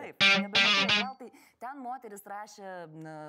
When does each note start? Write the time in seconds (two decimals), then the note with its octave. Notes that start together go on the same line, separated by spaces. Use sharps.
0.21 G3
0.56 G3
0.65 G#3
0.73 G3
0.90 G#3